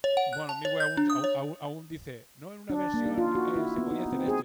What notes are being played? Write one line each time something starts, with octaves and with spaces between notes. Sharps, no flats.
C#5
F#5
F#6
A5
C#5
G6
D4
D#6
C#5
D4
A#3
D#4
F4
F#4
E4
B3
D#4
C4
G#4